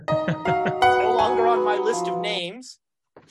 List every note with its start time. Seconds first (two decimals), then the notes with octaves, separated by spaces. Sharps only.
0.08 D#4 D#5
0.45 F#3 F5
0.81 B3 F#5
1.19 F#3 G#5
1.56 B3
1.93 F3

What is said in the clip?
No longer on my list of names.